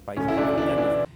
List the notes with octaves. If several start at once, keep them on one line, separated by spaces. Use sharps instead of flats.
D2 C#4
E4
D2 D4
E3 D4
E3 D4